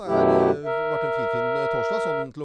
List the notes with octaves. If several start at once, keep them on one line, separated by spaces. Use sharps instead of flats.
F#2 B2 F#3 A3 E4 G4
A#4 E5